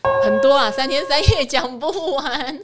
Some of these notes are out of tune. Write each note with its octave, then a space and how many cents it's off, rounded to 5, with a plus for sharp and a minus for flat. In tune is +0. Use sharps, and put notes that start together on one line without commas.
C#5 -40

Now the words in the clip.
很多啊，三天三夜讲不完。